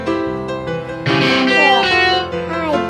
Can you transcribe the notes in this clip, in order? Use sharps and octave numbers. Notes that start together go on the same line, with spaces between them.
C#3
C4 C#5
G4
F#4